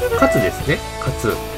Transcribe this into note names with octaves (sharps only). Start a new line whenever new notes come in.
B4
A#4
E5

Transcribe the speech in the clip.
かつですね、かつ、